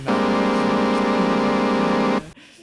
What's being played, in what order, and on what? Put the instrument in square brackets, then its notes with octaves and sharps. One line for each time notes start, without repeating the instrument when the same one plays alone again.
[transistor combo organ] G3 G#3 A#3 C4 D4